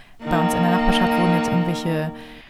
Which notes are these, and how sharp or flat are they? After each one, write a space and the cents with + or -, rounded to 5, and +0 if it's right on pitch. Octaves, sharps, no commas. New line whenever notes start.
D#3 -20 A#3 +0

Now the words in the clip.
bei uns in der Nachbarschaft wurden jetzt irgendwelche